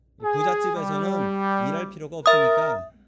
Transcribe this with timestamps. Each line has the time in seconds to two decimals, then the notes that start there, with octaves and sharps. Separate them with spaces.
0.23 G#4
0.76 G3
2.26 A#4 E5 D#6